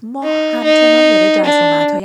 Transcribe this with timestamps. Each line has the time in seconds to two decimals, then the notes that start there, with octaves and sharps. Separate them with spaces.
0.23 D#4
0.63 D#4
1.44 D4